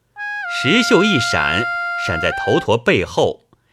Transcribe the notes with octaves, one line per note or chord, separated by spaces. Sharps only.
G#5
F5
G5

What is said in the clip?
石秀一闪。闪在头陀背后，